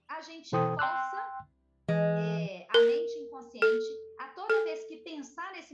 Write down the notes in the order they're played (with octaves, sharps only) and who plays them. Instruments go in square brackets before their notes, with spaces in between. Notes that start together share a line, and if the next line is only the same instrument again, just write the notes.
[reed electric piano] B2 E3 A4 C5 G5 D#6
G5 C6 E6 F#6
[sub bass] E3 [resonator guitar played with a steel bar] G#3
[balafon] A#4
A4
A4